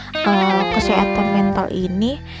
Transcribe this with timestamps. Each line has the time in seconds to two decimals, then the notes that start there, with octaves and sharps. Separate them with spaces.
0.15 D#4
0.24 E4
0.33 F4
0.41 F#4
0.49 F3 G4
0.60 G#4
0.71 A4
0.82 G3 F4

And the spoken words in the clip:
uh, kesehatan mental ini.